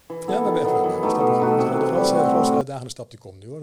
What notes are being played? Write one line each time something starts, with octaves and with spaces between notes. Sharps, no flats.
E3
B3 E4 A4
D#3
F#3 B3 D#4
E3
A3 D#4 G4
B2
A3 D#4 F#4
C3
E3 A3
G3
C4 F#4
A2